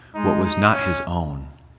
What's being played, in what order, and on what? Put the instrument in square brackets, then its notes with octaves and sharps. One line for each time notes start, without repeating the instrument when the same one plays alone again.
[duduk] G#3 [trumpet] D#4
[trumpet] D#4
C#4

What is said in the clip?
what was not his own,